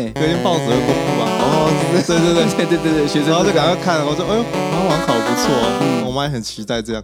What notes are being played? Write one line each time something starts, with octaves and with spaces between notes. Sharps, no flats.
C#3
B2
C#3
B2 D3
C#3 E3
D3 F#3
F#3 A3
G3 B3
F#3 A3
D3 F#3
C#3 E3
A3
E3 G3
E3 G3
C#3 E3
D3 F#3
E3 G3
C#4 E4
C#4 E4
B3 D4
B3
A3 C#4
G3 B3
E3 G3